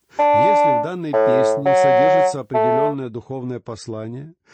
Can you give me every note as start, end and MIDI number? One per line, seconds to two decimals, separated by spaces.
0.19 0.82 62
1.13 1.57 45
1.66 2.27 54
2.54 2.88 57